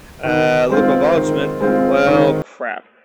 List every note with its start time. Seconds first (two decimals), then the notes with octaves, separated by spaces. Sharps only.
0.24 D#3
0.69 G#3 C4 F4
1.15 D#3
1.60 G#3 C4 F4
2.07 D#3